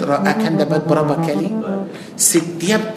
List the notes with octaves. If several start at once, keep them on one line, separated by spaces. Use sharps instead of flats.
G3
A3
G3
E3
E3
D3
E3
G3
G3
A3
G3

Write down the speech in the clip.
akan dapat berapa kali setiap